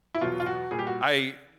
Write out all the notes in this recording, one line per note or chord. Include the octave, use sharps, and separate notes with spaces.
E4
E2 B2 F#3 F4
F4
F#4
A#2 G3 G#4
G4
F#4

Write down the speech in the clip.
I